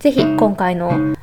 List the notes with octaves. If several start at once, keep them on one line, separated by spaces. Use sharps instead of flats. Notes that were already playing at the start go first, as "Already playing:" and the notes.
C#3 G#3 D#4 E5
C#3 G#3 D#4